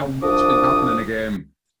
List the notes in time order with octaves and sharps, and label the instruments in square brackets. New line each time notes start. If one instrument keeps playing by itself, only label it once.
[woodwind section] C2 F3 D4 D6 D#6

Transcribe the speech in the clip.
How much can happen in a game?